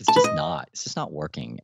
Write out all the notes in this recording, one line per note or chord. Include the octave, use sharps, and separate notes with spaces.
A5
B4
D#5